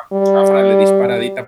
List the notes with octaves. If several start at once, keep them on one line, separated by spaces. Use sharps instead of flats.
G3